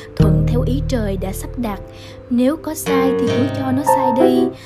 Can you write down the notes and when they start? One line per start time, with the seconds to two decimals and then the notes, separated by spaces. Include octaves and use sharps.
0.20 D#1 B1 D#3
2.86 F#2
3.27 G#2 C3 D#4
3.87 C5 A5 A#5
4.20 E4 F#4 G4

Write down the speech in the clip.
thuận theo ý trời đã sắp đặt. Nếu có sai thì cứ cho nó sai đi,